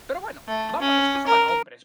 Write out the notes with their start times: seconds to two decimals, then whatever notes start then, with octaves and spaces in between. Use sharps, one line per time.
0.48 A3
0.80 C#4
1.27 A#4